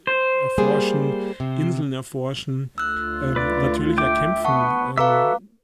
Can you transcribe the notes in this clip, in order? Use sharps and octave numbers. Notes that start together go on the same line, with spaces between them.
C5
G3 A#3 G#4
C3
D2 F4 E6 F#6
B4 D5
E5 G5 D6
B3 F#5 A5 C#6
F#4 A4 B4 E5 F5 A#5 D6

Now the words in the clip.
erforschen, Inseln erforschen, ähm, natürlich erkämpfen. Ähm,